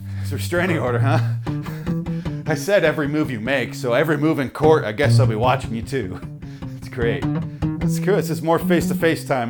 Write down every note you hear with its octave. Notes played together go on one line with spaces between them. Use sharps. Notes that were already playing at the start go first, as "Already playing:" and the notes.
Already playing: G2
G#2
A2
A#2
D3
D#3
E3
E3
D3
C#3
E3
E3
D3
C#3
C3
A#2
B2
C3
C#3
C3
C#3
D3
C#3
C3
C3
C#3
D3
D#3
D3
D#3
E3
F#3
F#3
C3